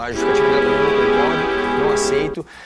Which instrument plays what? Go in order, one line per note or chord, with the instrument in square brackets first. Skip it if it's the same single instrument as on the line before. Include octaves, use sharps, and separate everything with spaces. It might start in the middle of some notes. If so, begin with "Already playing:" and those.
[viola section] G#3 B3 C#4 E4 G4 G#4